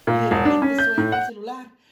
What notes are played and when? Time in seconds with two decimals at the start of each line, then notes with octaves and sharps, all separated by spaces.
0.07 A#2
0.31 E1
0.45 D4
0.62 C#4
0.79 G6
0.97 A2
1.12 F#5